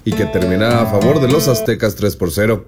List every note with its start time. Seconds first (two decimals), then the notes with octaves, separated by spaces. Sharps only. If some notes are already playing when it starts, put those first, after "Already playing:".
0.12 A3
0.41 C#4
0.71 A2
1.01 F3
1.30 A3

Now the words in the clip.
y que terminará a favor de los aztecas 3 por 0.